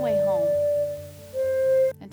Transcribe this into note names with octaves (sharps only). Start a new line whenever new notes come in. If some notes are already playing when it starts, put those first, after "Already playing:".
Already playing: D5
C5